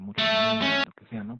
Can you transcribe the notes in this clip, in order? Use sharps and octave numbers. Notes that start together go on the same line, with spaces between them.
A3
C#4